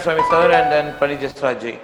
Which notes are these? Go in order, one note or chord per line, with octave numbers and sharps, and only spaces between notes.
B5
D6
B4
F#5